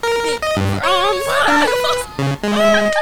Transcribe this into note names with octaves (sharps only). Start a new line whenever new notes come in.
A#4
D#5
G2
C#5
D4
B4
C#3
G#3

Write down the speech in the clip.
Nej, France!